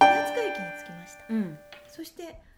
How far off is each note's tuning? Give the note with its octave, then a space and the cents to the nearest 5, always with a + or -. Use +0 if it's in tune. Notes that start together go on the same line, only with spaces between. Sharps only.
D4 +0 G5 +0